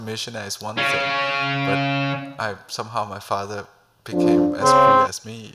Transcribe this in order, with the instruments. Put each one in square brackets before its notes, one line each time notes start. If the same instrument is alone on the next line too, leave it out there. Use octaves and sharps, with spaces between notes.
[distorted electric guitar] C#3 C#4
[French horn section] F2 F3 D4
[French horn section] C#3 [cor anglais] C4